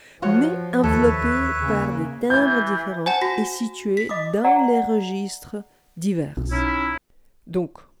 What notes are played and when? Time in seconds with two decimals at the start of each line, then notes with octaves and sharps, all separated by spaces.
0.22 F3 F4 F#4 C#5
0.84 D#2 A4 B4 C#5 E5
1.60 C#3 A#3
2.30 E3 G6 G#6
3.06 C5 F#5 G#5 A5
3.21 F#4 A#6
3.97 B6
4.09 D#5 D6 D#6
4.44 D5 F#5 A#5
6.37 B1
6.51 C#4 D#4 E4